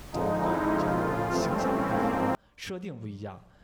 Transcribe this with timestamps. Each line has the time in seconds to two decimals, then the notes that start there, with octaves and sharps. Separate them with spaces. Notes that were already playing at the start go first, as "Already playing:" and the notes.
0.12 F2 D3 F3 G#3 D#4
0.41 E4
0.71 F2 C#3 F3 F4
1.01 F4
1.30 G2 E3 A3 C4
1.60 C#4
1.90 G#2 F3 A#3 C4